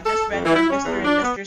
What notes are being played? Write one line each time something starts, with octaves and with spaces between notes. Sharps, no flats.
A4
F2
E3
E4
C#4
E2
D4
B3